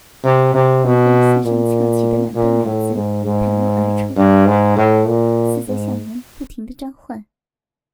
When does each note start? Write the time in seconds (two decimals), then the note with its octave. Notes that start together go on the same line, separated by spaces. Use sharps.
0.24 C3
0.54 C3
0.84 B2
1.45 A#2
2.35 A#2
2.65 A2
2.96 G#2
3.25 G#2
4.16 G2
4.46 G#2
4.77 A2
5.07 A#2
5.68 G#2